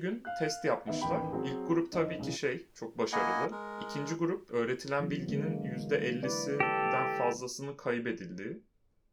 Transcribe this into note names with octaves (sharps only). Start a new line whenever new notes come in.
F5 F#6
D#3 B3 E5
A1 D#2 G5 B5
F#3 C4 G#4
G#1 F2 D#5
B1 C#3
A#3 E4 D#5 F#5 G#5
G#3 A#4
E3 F#3 B3
D3 G#3 A#3
E4 B4 D5
G4 A4